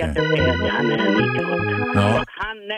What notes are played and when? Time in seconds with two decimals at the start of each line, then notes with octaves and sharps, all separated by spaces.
0.18 D#3 B4 B5
0.38 F2 B4 B5
0.59 G#3
0.79 D3
0.98 G3 B4 B5
1.18 B2 G#4 G#5
1.38 F3
1.58 G#2
1.78 B3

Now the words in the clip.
jag kan säga det, han är en idiot. Ja. Och han,